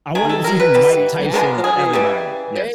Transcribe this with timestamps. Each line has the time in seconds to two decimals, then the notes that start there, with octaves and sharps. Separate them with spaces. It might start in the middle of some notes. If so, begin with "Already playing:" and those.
0.15 C3 D#3 G#4
0.29 A4
0.44 A#4
0.60 B4
0.74 E3 G3 B3
1.34 D3 F3 G#3 B3 A#4
1.64 G#4
1.93 C#3 E3 G3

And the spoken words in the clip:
I wanted We to see him needed to Mike see- Tyson Exactly. everybody. Yes.